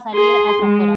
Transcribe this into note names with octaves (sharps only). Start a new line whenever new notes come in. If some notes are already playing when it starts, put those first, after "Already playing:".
G#4 C6
G#3